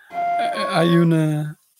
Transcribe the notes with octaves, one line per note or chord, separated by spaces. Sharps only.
F5
C#5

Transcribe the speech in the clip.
eh, hay una,